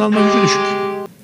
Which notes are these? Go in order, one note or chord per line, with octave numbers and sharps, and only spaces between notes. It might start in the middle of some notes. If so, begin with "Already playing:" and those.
G#3 G4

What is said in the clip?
alma gücü düşük.